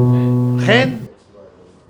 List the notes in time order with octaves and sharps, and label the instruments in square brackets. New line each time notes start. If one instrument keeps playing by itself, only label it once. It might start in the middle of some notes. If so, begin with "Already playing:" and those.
Already playing: [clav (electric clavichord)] B2